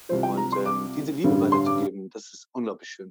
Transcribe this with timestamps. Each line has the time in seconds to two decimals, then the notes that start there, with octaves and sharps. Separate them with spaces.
0.09 C2 C3 F3 C5
0.23 G5
0.37 A#5
0.52 C6
0.66 D6
1.24 A1 G2 D3 G3
1.52 C6
1.66 D6